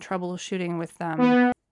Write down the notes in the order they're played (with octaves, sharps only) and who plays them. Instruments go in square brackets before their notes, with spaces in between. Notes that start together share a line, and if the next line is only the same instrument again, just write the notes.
[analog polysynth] B3